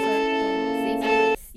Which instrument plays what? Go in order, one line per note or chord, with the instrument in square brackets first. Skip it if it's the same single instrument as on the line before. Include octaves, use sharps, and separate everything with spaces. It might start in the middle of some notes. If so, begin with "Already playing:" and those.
Already playing: [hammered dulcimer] C#4 [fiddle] A4
[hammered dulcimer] E4
C#3
A#3
C#3
[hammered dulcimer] C#3 [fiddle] A4